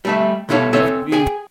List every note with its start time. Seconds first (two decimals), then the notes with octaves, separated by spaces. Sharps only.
0.05 G3 A3 E5
0.49 C2 B2 E4 A4 C#5 F5
0.73 C4 A4 C#5 E5 G#5
1.12 G#4 G5 G#5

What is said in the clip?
And some of you